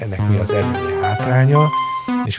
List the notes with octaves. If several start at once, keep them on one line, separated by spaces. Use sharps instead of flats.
G#2
G#4
B2
G4
F#5
C3
C6
C6
B3